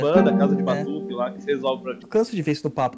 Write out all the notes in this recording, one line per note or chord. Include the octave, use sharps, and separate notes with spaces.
F#3 G3 A#3 G4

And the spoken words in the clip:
Umbanda, a casa de É. Batuque lá, que você resolve pra ti. Eu canso de ver isso no papo.